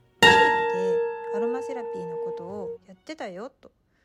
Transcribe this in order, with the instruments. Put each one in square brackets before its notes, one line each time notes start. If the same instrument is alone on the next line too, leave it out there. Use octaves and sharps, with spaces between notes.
[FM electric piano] A#4 [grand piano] A5 G#6 [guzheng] A#5